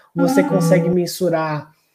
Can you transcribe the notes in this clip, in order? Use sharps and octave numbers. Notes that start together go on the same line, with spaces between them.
C#4
C4
C#4
D4
E3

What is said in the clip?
você consegue mensurar